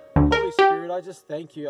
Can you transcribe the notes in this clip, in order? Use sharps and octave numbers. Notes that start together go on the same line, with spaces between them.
D2
A#4
G4